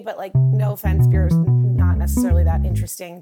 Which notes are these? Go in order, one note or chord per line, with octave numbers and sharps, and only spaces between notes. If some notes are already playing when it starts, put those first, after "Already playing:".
C3
D#2
B2
D#2
E3
B2
F2
C#2
B3
D#2
C#2
G#1